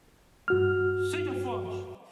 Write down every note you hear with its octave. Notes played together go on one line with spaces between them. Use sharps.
G2 F#4 F6